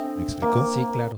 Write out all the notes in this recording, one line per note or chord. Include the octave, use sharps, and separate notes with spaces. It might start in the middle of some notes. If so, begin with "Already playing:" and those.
Already playing: C4 D4 A4 E5
A#3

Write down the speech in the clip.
¿Me explicó? Sí, claro.